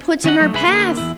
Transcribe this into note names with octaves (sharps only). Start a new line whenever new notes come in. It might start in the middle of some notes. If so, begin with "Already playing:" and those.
D#3 C#4 D#5 F#5
F#3 A3 D#4
C2 G#4 B4 E5 B5
D3 A#3
E2 B2 E4